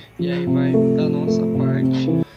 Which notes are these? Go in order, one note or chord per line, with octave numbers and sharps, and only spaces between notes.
F3
C3
A3
F3
A3
C3
C4
E3